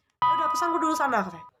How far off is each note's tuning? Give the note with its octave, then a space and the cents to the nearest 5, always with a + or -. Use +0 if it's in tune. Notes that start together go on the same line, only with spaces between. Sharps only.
B5 +0 D#6 +0